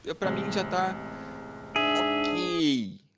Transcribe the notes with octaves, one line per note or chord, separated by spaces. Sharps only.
A1 C3 G#3
G#2 D4 G#4 E5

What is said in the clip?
para mim já tá ok.